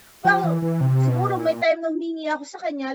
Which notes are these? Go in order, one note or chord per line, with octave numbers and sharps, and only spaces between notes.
F3
E3
E3
C3
B2
A#2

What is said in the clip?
well, siguro may time nang humingi ako sa kanya.